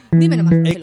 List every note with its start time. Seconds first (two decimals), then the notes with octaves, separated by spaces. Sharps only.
0.13 E3
0.51 E3